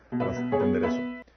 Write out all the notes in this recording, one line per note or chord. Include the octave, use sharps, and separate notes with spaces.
B2
B4 E5
B3
G#4 C#5
B3
B3 B4 E5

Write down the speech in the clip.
para entender eso.